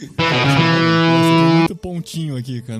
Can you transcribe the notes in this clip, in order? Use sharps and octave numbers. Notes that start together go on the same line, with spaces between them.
E3
B2
C#3
E3